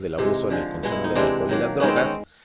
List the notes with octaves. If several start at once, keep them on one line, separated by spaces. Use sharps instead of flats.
C3 E3 G#3 D#4
D3 F3 G#3
B2 G#3 B3
E4
D#4
C3 E3 G#3 C4 D4
D#3 F#3 A#3
D#3 G#3 B3 C#4
C4
C#4
C4